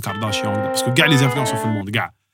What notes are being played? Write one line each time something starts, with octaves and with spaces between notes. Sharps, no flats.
A4
C4 A#4
B3 A#4
A4
G#4
A3 D#4
C#4
D4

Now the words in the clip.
كارداشيون كدا باسكو كاع لي زانفلونسور في الموند كاع.